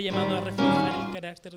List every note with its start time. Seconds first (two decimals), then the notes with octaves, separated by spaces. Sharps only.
0.10 G#2 D#3 G3
0.58 D#3 G3 A#3 C#4 A#4
0.75 F#4
0.91 F4